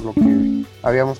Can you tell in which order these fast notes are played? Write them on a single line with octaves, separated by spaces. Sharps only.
D4 A3 C#4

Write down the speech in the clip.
lo que habíamos